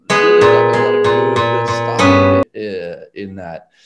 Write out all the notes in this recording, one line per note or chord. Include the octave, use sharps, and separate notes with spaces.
G#3 B3
A#2
G#3
A#2
A#2
A#2
G2 B3 C#4